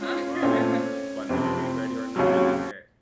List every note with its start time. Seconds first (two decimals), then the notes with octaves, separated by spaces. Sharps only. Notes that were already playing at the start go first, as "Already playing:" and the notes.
Already playing: C#4 F4
0.42 A#2 A3 C4 C#4 F4
1.29 F#1 F2 C3 C4
2.16 D#2 C#3 F#3